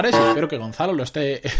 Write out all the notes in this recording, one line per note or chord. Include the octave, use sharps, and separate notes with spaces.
A2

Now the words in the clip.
y espero que Gonzalo lo esté,